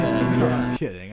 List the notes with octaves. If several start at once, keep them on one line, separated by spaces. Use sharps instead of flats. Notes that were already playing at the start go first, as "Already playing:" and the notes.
Already playing: B2 G3 C4 E4
B2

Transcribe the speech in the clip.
good with that. No, yeah. I'm kidding.